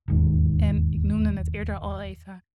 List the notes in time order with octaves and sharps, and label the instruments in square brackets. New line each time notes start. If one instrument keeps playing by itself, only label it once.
[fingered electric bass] E1 D#2 G#2